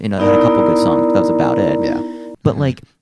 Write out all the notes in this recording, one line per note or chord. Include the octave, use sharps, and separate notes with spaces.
B3 D#4 E4 A#4 D5 A#5